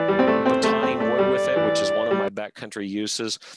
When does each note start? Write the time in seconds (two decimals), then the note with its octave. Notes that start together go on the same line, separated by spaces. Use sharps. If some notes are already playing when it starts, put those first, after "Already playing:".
Already playing: E3 D5
0.08 G3
0.19 C4
0.27 A3
0.45 C4 C5
0.63 A3
0.83 C4
1.00 A3 D5
1.19 G3
1.56 E3
2.11 G3